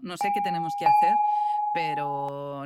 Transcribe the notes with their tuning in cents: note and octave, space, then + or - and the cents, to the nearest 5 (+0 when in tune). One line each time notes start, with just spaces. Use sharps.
G#5 -35
G#5 +15